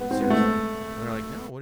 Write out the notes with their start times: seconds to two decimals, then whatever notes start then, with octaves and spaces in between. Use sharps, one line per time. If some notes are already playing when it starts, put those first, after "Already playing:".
Already playing: B3
0.11 C4
0.21 B3
0.30 A3